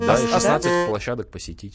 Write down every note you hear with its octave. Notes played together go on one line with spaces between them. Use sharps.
A#3
F3